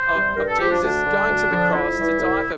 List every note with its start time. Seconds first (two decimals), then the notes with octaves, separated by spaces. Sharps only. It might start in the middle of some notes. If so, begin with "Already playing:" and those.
Already playing: C5
0.14 C3 G3
0.37 G2 A#4
0.48 A4
0.59 F3 G4
0.70 D4
0.82 D2 D4
1.04 D3 G3
1.28 D2
1.50 D3 F3
1.74 F2 E4
1.97 E3 G3
2.19 C2